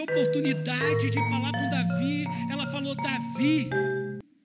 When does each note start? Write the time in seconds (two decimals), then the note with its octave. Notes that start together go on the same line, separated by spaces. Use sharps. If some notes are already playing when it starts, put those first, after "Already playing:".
0.08 D#3 B4
0.45 D#3
0.81 A2 A#4
1.17 A#3
1.54 F3
1.90 C#3
2.26 A#3
2.63 C#3
2.99 A#3
3.35 C3
3.71 G#3 G4